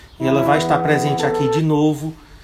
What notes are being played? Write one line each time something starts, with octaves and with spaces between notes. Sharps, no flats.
E2 E3 E4
B3
A4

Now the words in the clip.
e ela vai estar presente aqui de novo